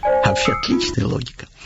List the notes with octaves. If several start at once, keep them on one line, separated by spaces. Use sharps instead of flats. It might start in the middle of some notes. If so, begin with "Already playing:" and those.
C5 D5 G#5
D#6 E6 C7 C#7
D#4 F4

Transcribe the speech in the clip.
а вообще отличная логика.